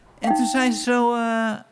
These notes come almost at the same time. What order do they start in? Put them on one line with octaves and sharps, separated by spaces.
F5 G5 D#4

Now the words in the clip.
En toen zei ze zo, eh,